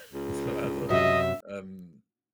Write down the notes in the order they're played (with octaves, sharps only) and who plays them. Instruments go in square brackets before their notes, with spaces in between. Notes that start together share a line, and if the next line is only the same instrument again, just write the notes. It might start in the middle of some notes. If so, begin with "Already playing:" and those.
[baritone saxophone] C#2
[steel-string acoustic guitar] F#2 C3 F#3 [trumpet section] D#5 [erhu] E5